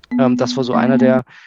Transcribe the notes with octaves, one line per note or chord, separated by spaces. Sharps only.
B3
A#3
B3
A#3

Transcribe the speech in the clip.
Ähm, das war so einer der,